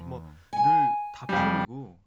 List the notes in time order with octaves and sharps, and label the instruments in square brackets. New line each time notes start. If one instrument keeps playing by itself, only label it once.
[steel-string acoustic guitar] G#5
[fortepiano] F2 G3